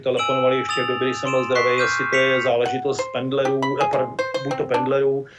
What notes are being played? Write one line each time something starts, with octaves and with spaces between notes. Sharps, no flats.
G#5 E6 D7 E7 F#7
D#6 A6 F7
C6 D7 E7
C#6 F#6 B6 C7
D6 F6 G6 D#7
B6 C#7 F7
F#5
C5
G4
B5
G#4
G#3
C5
C5
C4
D4